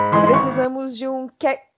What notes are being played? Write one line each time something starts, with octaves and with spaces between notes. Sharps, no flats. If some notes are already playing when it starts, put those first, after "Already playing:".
Already playing: G#2 B5
E3 G#3 C6
C6
G#1 C#6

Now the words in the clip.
Precisamos de um cat,